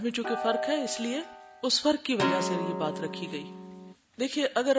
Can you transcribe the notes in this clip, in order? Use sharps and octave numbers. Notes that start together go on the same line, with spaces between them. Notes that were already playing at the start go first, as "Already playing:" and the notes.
G4 D#5 F#5 A5
F#3 G#3 C#4